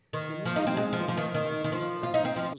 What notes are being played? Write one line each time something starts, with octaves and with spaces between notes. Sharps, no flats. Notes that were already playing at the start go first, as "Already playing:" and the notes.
D#3
F3
D#4
C4
G#3
F3
F3
D#3
D#3
D#3
F3
F4
D#4
C4
F3